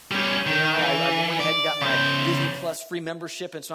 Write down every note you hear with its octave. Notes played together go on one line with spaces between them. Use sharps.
G3 C#4
D#3
E3
D5
C#3 C5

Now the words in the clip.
You know, I, I, went ahead and got my Disney Plus free membership, and so